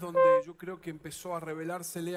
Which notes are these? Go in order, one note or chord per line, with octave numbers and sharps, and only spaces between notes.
C5